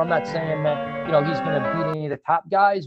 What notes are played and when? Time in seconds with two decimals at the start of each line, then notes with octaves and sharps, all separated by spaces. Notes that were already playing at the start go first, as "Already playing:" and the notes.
Already playing: A#3 B4
0.08 G3
0.28 D3
0.47 D3 C#5
0.67 A#3
0.86 D3
1.05 G3
1.25 C4
1.45 G#3
1.65 E4